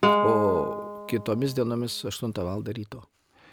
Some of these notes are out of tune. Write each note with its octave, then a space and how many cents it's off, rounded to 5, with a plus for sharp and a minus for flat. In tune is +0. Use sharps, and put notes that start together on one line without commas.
G#3 -10 F5 +45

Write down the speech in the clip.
o kitomis dienomis 8 val. ryto.